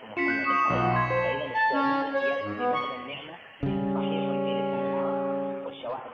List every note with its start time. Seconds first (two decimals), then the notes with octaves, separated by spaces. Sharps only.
0.17 C#4 F4 B6 C#7 E7
0.28 F#6 G6
0.44 F5 C#6 D#6 E7
0.70 B1 F4 F#5
0.92 C6 C#6 G#6
1.10 C5 A5
1.54 A5
1.73 C#4
2.14 C#5
2.42 G#2
2.58 B3
2.73 C#6
3.63 C#3 G3 C#4